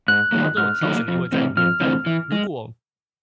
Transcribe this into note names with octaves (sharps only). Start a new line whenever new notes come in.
G#2 F#6
D#3 F#3 A#3
G#2 F6
D#3 F#3 A#3
F2
C3 E3 A3 C4
F2 F6
C3 E3 A3 C4
E3
G#3